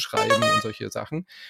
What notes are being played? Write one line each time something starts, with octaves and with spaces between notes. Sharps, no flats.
A4
C#5
D#5